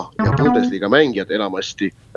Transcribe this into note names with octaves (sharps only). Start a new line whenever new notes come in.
A3
A2
C#3
D3
B3